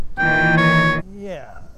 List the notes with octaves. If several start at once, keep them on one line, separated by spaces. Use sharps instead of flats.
A#2 D#3 E3 G5
C#5